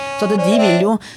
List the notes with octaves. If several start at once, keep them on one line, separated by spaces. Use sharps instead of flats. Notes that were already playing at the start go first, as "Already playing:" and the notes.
Already playing: C#4
C#4 C5 D5
D5 E5
C4 D4
C#5 D#5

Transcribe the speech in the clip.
Så de vil jo